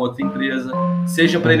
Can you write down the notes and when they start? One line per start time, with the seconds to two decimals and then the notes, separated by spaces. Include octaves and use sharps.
0.22 G3
0.73 F3
1.25 G3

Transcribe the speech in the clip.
outra empresa, seja para uhum.